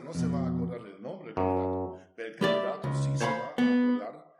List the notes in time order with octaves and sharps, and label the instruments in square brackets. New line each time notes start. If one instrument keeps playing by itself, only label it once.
[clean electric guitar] F2 B2
[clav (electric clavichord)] F#2
[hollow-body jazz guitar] G3 G4 D5 E5
C#2
C5 C#5 F5 A5 B5
B3